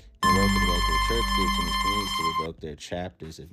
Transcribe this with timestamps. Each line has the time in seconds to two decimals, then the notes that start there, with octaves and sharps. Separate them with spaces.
0.23 G1 G3 C6 A6